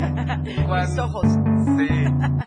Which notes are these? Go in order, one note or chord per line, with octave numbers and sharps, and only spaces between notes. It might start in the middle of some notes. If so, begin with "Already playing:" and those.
Already playing: E2 D3 B3
E2 D3
G2 D3 A3
A3
C#4
E2 C#3 B3